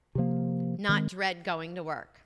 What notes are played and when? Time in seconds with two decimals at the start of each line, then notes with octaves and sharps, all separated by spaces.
0.15 C3 F3 A#3
0.89 D#3 G#3 C4